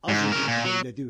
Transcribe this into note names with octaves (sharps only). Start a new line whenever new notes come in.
G#2
C#3 A#4
A#2
F#3